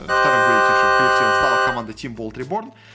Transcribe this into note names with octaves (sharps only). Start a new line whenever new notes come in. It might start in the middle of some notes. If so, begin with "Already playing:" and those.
G4 C5 D#5 F#6